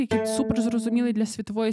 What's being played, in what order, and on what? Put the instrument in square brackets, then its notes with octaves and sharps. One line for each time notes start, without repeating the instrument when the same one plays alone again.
[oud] A3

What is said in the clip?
який супер зрозумілий для світової